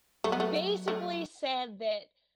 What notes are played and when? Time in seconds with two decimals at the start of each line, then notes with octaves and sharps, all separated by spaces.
0.24 F#3 A3 F#4
0.32 B3
0.40 A3
0.88 A3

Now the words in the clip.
basically said that